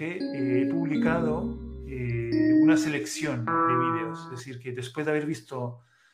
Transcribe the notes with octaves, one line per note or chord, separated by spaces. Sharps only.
C#4
A#3
C2
D#4
E3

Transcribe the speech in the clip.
eh, he publicado eh, una selección de vídeos. Es decir, que después de haber visto